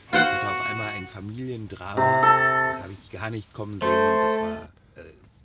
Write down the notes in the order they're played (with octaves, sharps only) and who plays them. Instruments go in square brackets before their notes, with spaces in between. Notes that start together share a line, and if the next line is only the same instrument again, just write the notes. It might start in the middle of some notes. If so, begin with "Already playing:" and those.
[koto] F4 C5 F#5 [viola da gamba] F#4
[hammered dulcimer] C3
A4
[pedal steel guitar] A3 [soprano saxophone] A4 [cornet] C5